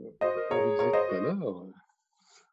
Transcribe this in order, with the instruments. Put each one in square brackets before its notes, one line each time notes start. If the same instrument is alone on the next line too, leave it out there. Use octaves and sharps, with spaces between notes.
[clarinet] F#4 [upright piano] C5 D#5
[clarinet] A#4
[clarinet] G#4 [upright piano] A#4 C#5
[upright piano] A#4 C#5
C5 D#5
[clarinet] F#4